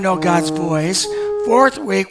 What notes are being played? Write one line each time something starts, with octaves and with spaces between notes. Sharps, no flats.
D#3
G#4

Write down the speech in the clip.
know God's voice? Fourth week